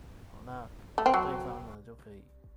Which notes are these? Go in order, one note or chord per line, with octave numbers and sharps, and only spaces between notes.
A3
C4
F#3